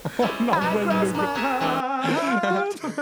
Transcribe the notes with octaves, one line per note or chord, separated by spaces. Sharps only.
G3 G#3 C4 C#4 E4 F4
B2 G3 G#3
G#2 B2 G#5
A#3
F#4 G#4 A#4 E5 G#5 A5
E3 G#3 A3 C4 D4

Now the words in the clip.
on envoie le logo.